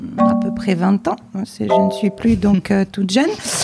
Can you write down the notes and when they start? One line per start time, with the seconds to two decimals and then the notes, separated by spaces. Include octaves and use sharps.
0.18 G3 A#3 D5 G5 C#6
1.69 G4 C5 D#5 E5 A5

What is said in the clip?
à peu près 20 ans. Je ne suis plus donc euh, toute jeune.